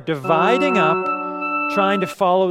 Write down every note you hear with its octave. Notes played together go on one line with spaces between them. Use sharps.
F#3 E6
D4
E6